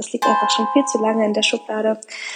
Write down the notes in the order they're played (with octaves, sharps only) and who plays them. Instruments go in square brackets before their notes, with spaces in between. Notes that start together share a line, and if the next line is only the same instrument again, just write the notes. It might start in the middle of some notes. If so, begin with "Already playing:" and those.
[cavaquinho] C5 A5 [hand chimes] G#5 B5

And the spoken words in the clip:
Es liegt einfach schon viel zu lange in der Schublade.